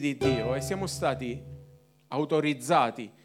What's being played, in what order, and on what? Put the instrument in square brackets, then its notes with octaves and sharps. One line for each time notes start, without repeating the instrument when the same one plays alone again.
[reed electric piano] D#2 C#3 [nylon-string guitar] G4 B4 E5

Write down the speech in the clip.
di Dio e siamo stati autorizzati